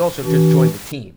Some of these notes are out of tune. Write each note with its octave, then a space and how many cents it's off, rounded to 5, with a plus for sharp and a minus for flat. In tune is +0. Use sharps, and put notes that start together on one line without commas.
E3 -30 D4 -35 F#4 +40